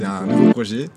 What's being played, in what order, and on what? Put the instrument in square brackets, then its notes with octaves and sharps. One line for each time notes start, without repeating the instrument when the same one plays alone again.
[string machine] F3 A3 D4